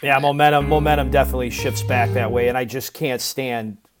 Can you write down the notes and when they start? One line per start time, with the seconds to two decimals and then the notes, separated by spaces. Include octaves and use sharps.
0.60 C2 C#3 G#3
1.59 G#2 A#4
1.89 E2 G3
2.32 D#2